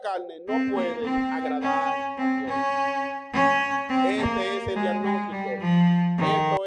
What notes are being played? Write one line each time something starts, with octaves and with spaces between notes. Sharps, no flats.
C4
A#3
C4
C#4
C4
C#4
C#4
C4
A#3
G#3
G#3
G3
F3
D#3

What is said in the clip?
carne no pueden agradar a Dios. Este es el diagnóstico. Esto